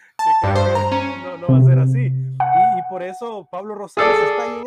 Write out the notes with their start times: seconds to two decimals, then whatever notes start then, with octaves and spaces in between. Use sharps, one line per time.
0.19 A5
0.44 G2
0.56 C5
0.75 A#5
0.92 C#4
1.49 C3
2.40 F#5
3.97 G#4 A4 D5